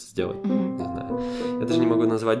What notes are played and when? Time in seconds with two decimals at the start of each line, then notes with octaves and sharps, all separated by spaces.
0.19 G3
0.49 C4
0.80 F4
1.10 B3
1.40 B3
1.70 E3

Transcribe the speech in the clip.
сделать, угу. не знаю, я даже не могу назвать